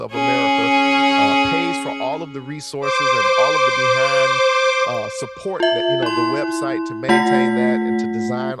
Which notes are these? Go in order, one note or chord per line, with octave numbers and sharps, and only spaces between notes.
C#4 G#4
C5 D6
F4 E5
E4 C6
A3 F4 F#5 B6